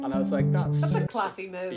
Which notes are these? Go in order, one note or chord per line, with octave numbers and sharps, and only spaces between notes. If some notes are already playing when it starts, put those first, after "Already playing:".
Already playing: C#4
G3
D3
D3
F#3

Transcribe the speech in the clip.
and I was like, "That's That's a such classy move.